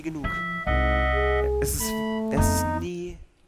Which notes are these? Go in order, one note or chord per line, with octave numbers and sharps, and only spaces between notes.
F3 E5
C2 G#2 D#5 E5 F#5
G#4
A3 B5
F2 B3 D#4